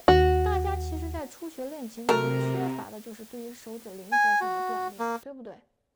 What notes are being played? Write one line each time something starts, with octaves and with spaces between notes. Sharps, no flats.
D#2 F#4
C3 F#3 A3 A#4 A#5
G#5
F#4
A#3